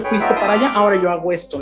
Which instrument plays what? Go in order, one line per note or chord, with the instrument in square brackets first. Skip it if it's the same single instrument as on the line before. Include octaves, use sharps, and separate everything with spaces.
[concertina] G#4 B4 C#5 G5
B3 D#4 F4 E5 G5
F4 E5 A5 C6 D#6
D6 F6
A4